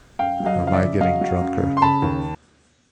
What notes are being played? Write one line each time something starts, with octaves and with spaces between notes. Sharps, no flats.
F#2 F5 G5
F#3
D#5 F5
C#3
F5
D5 E5
C#3
F#3 D#5 F5
F#3
F#2
C#3
C6
C#3 A5 B5
D#2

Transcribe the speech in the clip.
Or am I uh. getting drunker?